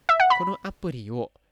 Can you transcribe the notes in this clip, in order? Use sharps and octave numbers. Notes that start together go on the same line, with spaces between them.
E5
F#5
B5